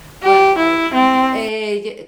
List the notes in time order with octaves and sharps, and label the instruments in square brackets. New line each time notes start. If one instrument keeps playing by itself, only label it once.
[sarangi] G4
E4
C4